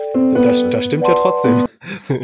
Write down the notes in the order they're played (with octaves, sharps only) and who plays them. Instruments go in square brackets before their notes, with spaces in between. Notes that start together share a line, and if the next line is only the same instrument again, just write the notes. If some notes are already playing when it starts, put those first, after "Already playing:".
Already playing: [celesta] A4 D5 G5
[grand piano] C4
B3
[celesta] B4 D5 F#5 A5 C6
[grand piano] B3